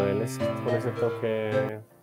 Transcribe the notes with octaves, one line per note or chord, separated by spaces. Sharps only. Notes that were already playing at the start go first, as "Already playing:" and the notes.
Already playing: C3
A2 D5
D#5
A#4
C3 C5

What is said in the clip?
de él es con ese toque